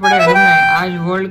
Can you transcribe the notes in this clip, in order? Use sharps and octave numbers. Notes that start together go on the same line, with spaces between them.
G#5
F#5
E5
B4
G5